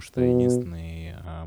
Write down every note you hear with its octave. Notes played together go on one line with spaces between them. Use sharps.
B2